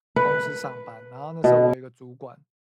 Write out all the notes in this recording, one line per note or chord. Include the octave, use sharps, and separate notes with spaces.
B4
B2